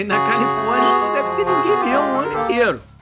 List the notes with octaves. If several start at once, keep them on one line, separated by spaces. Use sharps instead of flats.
C#3 F#4 G#4
C#3
A3
B3
G#3
F3
C3 F#4 G#4
B3
F4 G4
G#3
D3 A4
A#4
A#3 G4 A4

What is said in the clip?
E na Califórnia não deve ter ninguém mesmo o ano inteiro.